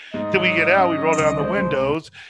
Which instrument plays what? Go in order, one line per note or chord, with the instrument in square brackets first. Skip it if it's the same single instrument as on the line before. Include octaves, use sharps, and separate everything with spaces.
[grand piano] G#2 [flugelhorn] D#5
[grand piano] F#3
F#3
C#4
F#3
C#2
[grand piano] G#3 [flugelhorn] C5
[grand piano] C2